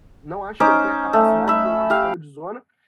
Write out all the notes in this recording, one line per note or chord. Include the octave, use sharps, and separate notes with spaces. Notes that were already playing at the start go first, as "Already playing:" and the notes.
C#4 D#4 C5 D6
A3
E5 B5
G4 F5